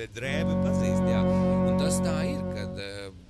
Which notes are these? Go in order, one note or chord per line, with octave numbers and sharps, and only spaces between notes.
F#1 F#3